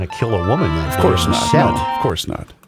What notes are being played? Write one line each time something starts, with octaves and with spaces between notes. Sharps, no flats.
A5
C6
D5 D6
E6
E4 F6
E6
F6
C4 E6
D6
A#3 C6
A#5
A#3 A#5
C6
C4 A#5
G5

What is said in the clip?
to kill a woman that Of day course on the not. set. No, of course not.